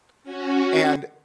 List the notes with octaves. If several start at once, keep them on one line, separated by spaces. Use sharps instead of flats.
C#4 F#4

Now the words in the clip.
And